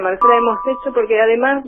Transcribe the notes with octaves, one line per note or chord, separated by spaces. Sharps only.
B5 D6